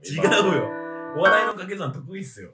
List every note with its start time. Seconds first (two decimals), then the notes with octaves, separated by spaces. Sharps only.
0.24 E3 D4
1.25 A#3 C#6 F#6 G6